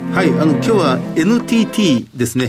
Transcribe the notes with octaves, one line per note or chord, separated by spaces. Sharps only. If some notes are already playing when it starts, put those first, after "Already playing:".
Already playing: C3 F3 A#3
C#5
E3 G#3 C4 E4
C5